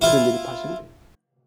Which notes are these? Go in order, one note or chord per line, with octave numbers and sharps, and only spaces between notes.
E4 F4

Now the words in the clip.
그런 일이 발생돼.